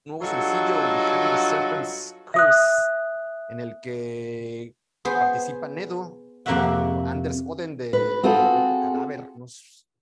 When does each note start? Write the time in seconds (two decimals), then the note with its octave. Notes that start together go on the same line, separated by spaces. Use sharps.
0.22 G2 F#3 F4 F#4 A4 D#5
2.34 E5 D#6 F#6
5.05 B3 G#4 C5
6.46 F2 C3 A#3 F#4 E5 F#5
7.93 B4
8.23 C4 F4 F#4 G#4 A4